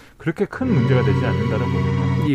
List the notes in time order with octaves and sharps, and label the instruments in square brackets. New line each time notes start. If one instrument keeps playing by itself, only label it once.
[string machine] F#2 C3 A#4 B5 C#6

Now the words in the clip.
그렇게 큰 문제가 되지 않는다고 봅니다. 예.